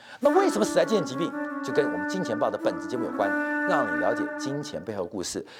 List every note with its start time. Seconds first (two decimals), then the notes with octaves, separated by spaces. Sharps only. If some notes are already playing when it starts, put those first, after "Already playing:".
0.23 D4
0.33 E4
0.59 D4
0.81 D4
0.85 C#4
1.11 C#4
1.31 D4
1.50 C#4
1.63 C#4
1.69 D4
2.59 E4
2.67 D4
2.93 E4
3.06 B3
3.12 C#4
3.19 D4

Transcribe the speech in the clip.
那为什么死在精神疾病？就跟我们金钱报的本质节目有关，让你了解金钱背后故事。